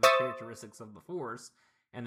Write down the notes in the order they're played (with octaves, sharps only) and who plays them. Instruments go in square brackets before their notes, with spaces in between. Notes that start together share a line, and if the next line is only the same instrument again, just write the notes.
[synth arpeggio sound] C5 E5 C#6 D#6 E6 A6